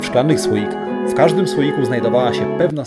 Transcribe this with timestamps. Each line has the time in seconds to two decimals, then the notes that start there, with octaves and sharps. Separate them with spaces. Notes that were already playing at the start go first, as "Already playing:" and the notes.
Already playing: E2 D#3 G#3 B3 G#4
0.10 E4
0.29 F#4
0.43 F#4
0.57 G#4
0.71 G#4
0.86 E2 B2 G#3 B3 B4
1.05 B4
1.24 G#4
1.38 G#4
1.43 F#4
1.56 A4
1.62 G#4
1.81 B4
2.00 C#3 G#3 B3 C#5
2.19 A4
2.38 E4
2.51 G#4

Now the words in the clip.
w szklanych słoikach. W każdym słoiku znajdowała się pewna